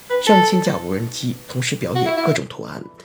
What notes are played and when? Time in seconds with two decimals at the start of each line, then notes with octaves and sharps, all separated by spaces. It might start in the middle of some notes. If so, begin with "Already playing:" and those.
0.10 B4
0.27 A4
1.96 F#4
2.06 E4
2.17 E4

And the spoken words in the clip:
上千架无人机同时表演各种图案，